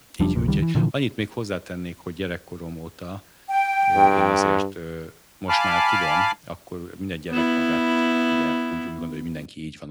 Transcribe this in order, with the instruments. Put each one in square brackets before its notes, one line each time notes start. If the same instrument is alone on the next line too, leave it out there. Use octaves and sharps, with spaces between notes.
[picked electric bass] F1 F3 G3 D4
F1 A#1 A#2
C#2 D#3 G3
E3
A#2 D3 E3 F3
[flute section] G5
[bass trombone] G2
[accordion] F5 G#5 A5 B5 D6 F6
[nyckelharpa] B3 E4